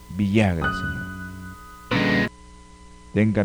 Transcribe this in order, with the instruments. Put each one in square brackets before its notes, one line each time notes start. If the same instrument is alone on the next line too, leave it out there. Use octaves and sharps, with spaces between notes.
[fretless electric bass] F#2 [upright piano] D#6 F#6
[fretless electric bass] A#1 D3 [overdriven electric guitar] A#2 G#3 [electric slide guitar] G3 C#4 B4